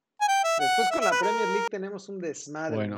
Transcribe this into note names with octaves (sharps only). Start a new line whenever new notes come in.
G#5
G5
E5
F#5
E5
E5
B4
A#4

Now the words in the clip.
Después con la Premier League tenemos un desmadre, Bueno.